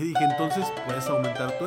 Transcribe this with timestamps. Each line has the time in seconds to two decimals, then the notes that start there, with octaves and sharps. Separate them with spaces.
0.15 F#5
0.30 D3
0.50 F#4
0.62 A4
0.77 E4
0.89 C4
1.06 D5
1.24 E4
1.35 G5
1.48 C5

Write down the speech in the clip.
dije, entonces puedes aumentar tu